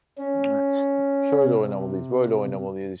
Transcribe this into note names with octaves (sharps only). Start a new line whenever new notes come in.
C#4
C3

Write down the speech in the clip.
Evet. Şöyle oynamalıyız, böyle oynamalıyız.